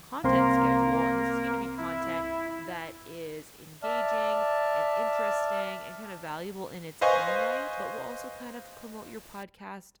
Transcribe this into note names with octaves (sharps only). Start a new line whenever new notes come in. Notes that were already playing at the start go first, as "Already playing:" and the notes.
C2 A#3 C4 A#4 C6
E4
D5 E5 A5 F6
B4 C5 D#5 F5 G#5 C#6